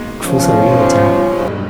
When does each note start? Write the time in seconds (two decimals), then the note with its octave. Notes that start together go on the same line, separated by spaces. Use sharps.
0.24 F3 C#4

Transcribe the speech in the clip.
出色的音乐家。